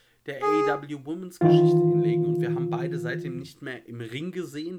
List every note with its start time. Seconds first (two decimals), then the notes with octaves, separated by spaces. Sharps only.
0.42 G#4
1.41 D#3 E3 F4